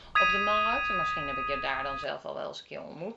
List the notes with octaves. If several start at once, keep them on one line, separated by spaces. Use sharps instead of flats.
D#6 G#6 B6 D#7